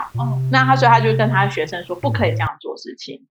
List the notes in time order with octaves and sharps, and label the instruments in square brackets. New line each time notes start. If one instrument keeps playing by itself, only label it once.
[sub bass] A#2
C3
A#2
A2
G2
A2